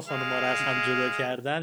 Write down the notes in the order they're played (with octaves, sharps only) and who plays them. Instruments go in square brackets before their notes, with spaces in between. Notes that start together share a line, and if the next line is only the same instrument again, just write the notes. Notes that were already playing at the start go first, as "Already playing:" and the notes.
[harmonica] G#3 F5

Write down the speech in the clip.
خانم ها رو از هم جدا کردن